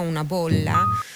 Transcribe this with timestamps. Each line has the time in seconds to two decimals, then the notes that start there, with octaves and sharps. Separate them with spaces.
0.51 F#2 A2
0.74 D#6